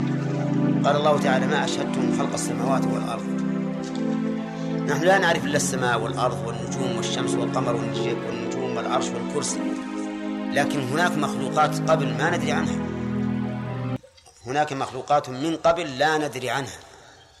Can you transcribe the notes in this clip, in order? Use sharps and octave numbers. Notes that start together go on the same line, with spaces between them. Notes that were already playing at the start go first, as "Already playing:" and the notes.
Already playing: C#3 E3 G3 B3 D4
E3 G3 B3 D4 F4
E3 G3 C4
E3 A3 C4
F2 C#3 F#3
C#3 F#3 A3 C#4 F4
F#3 B3 E4 A4
G#3 C4 D#4
D#3 G#3 C4
E2 B2 G#3 B3
B2 G3 C4